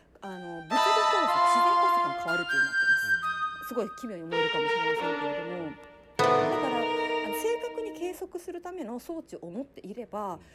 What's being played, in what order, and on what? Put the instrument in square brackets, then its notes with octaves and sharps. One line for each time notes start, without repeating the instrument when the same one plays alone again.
[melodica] G5
[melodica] D#5 E5 [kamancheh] A5 B5
[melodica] F4 C6 [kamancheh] F5
[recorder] F6
G6
D#6
[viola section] A#4
A#4
D4
[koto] B3 D5 [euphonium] D#4 [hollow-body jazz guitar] A4 C5 E5 [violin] A#4